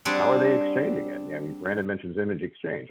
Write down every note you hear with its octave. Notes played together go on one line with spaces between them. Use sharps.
G3 C4 D4 G#4 F#5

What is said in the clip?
How are they exchanging it? I mean, Brandon mentions image exchange.